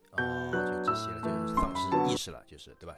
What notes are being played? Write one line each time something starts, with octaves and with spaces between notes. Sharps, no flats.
B2 G6
F#3 B3 D4 F#6
A2 E6
E3 A3
F#2 C6
B5
D3 F#3 B3 A5